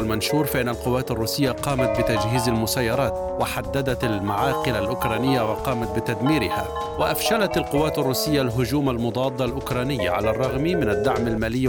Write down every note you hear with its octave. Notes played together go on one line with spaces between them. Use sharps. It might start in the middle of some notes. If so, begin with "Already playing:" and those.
Already playing: F#2 G#4 A4 C#5
F#2 A4 C#5
F#2
C#3
D#4
D#4 C#5 E5
C#5 E5
C#3 G#5 C6
F#5 A5
F#3
F#3
C4
F#3
D#3 G#5 C6
A5 C#6
D#3
G#5 C6
F#3
G#5 C6
D#2
F#5 A5
A3
D#3
A3 G#5 C6
G#5 C6
D#3
G#5 C6
A3 F#5 A5
D#5 F#5
E3
D#5 F#5
E3 C#5 E5
A3
E2
C#3
A3
E2
C3 C5 D#5
A4 C#5
C3
G#4
C3 G#4
G#4
E3 F#4 A4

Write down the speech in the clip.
المنشور فإن القوات الروسية قامت بتجهيز المسيرات وحددت المعاقل الأوكرانية وقامت بتدميرها. وأفشلت القوات الروسية الهجوم المضاد الأوكراني على الرغم من الدعم المالي